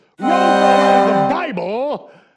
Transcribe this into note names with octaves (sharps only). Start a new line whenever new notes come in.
G3 C4 C5 D#5 F#5